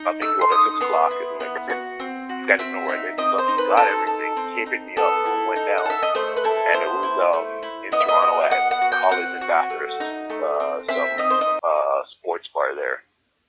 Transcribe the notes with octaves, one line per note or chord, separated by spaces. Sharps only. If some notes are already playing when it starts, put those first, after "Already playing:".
Already playing: D#4
A3 E6
C6
D#4 D#6
B3 C6
E4
B3
F#4
C4
F#4
C4 E5
D#4
C4 D#5
C5
D#4
B4
D#4 A4
A4
C4
D#4
B3 A4
E4
D#4
F#5
A4 E5
D#5
A3 C5
B4
E4 A4
B3 C5
E4
A3
E4
B3 D#5
E5
D#5
F#4
B3 F#5
F#5
F#4
G5
C4 F#5
F#4
A3
D#4
A3
C4
C4 E5
D#4 D#5
C5
D#5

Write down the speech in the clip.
I'll pick you up at six o'clock. And I'm like, guy doesn't know where I live and stuff. He got everything. He came pick me up, and we went down. And it was um in Toronto at College in Bathurst, uh, some uh sports bar there.